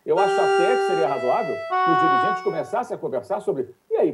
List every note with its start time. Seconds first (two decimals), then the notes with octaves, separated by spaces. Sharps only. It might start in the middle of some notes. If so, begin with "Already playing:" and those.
0.17 G4 F6
1.07 E5
1.72 F#4 F#5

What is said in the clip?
Eu acho até que seria razoável que os dirigentes começassem a conversar sobre e aí,